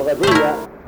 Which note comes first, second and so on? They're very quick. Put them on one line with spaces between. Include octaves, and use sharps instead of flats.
C5 A3 E4 A#4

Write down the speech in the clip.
وقد روي